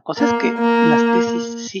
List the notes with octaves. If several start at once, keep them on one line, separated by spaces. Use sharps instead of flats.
A#3
A#3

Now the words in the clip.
cosa es que las tesis sí